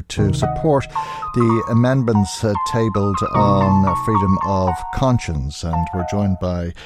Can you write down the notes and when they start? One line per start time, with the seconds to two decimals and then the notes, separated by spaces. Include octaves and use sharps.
0.17 C#2 C3 D#3
0.42 D#5 F#5
0.95 A5 C6
1.22 D#6
1.40 C6 D#6
1.49 A#5 C#6
2.15 F#5 A#5
2.55 A5 C6
2.95 D#6
3.14 C6 D#6
3.26 D#6
3.34 C2 C3 F#3 A#3 D#4 A#5 C#6
3.61 A5 C6
3.87 A#5 C#6
4.14 A#5 C#6
4.41 A5 C6
4.67 F#5 A#5
5.73 F5 A5
5.93 F5
5.99 D#5 F#5